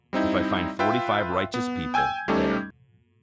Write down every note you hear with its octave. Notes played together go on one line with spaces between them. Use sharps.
G3 C4 D#4 E4
F4 B4 E5 G5
B3
G5 G#5 E6 G6 G#6
G3 A3 C#4 D#4 G4 A4